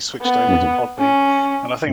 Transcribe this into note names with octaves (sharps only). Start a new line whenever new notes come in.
B3
C#4